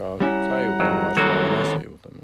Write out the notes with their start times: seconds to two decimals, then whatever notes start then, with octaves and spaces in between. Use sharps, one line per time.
0.20 G3 C#4 E4 F#5 A#5
0.80 G#1 F2 F#3
1.17 D#3 F#3 A#3 F#4 A4 C#5